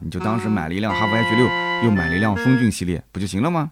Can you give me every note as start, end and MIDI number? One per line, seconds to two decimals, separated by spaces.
0.20 0.62 54
0.89 1.95 53
0.89 1.86 83
1.95 2.32 48
1.95 2.26 93
2.36 2.59 58
2.36 2.67 92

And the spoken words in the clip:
你就当时买了一辆哈弗 H 六，又买了一辆风骏系列，不就行了吗？